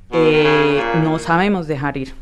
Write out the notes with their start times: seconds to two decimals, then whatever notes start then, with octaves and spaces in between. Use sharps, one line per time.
0.12 B2
0.33 D#3
0.44 C#3
0.76 A#2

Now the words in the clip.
Eh, no sabemos dejar ir.